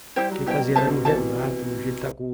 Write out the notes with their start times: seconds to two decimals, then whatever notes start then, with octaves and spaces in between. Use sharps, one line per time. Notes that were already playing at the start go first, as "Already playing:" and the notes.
0.16 G3 E4 G4 C5 G5
0.31 F#3
0.46 B2 E4 G4 C5 G5
0.75 C3 A4 C5 E5 A5
0.86 B2
0.95 C3
1.05 E3 A4 C5 E5 A5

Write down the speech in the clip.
que quem fazia era o Renato. Hoje ele tá com